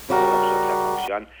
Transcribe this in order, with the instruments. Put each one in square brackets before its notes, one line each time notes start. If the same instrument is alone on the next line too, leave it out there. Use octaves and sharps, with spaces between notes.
[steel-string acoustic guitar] C#3 G3 F#4 A#4